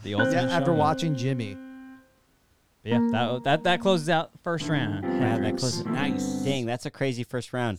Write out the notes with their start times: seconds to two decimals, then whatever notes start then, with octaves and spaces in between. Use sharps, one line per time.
0.18 C4 F#6
2.91 A#3
4.60 E2 A2 D3 D#3
5.03 G2 F3 B3 C4 F4 G4
5.68 D#2 F3
5.85 A#2 D#3 F3 A3 A#3 E4
5.97 G2 D3 B3 C4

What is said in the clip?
The ultimate Yeah, after showman. watching Jimi. But yeah, that that that closes out first round. Wow, that closes- nice. Dang, that's a crazy first round.